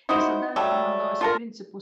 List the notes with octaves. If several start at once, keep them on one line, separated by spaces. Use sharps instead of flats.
D#4 E4 F#4 C5
F#3 G3 A3 A4
F4 A4 A#4